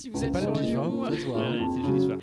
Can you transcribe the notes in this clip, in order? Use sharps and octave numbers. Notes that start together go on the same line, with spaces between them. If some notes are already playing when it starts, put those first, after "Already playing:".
C#2
C#3 G#3 D#4
A#2
F3 A#3
F3
A#3 F4 G#4
F2
C#3 F#3